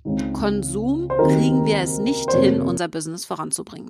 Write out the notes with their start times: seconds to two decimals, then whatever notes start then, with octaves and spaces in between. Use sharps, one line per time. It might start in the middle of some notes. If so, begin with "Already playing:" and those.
0.05 C#2 C#3 G#3 C4 D#4
1.10 C5
1.19 D#2 D#3 F#3 C4 D#4 A#4
2.28 C5
2.33 F2 C3 F#3 A#3 C#5